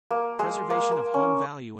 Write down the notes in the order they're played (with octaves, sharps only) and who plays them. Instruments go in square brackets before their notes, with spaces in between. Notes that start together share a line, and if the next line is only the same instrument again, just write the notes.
[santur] A#3
G#3
A#3
A#3
C#4